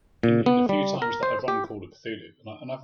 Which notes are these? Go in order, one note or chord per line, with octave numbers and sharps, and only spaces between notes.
A#2
B3
G3
A#4
C5
G4